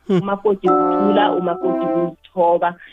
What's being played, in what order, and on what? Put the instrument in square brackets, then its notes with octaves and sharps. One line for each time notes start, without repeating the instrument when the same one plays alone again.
[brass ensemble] F3 D4 [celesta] F#4 F#5 E6
[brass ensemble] C4 E4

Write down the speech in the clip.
Umakoti kuthula umakoti kuzithoba